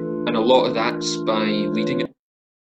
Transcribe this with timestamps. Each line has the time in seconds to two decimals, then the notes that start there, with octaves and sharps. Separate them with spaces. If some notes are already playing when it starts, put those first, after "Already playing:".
Already playing: E3 A3 D4 F4 A4 B4
0.81 A#4
1.26 A#4 C5
1.72 B4 C#5